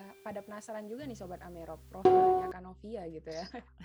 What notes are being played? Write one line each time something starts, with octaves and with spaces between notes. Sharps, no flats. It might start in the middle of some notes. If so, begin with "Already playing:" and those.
F#4